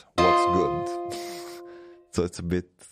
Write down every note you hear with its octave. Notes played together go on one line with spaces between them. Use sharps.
F4 C5 D#5 C6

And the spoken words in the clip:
what's good. so it's a bit.